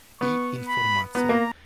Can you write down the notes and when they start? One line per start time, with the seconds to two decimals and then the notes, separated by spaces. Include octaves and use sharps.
0.21 B3 C#6
0.68 B5
1.15 B3 A#5
1.29 A#3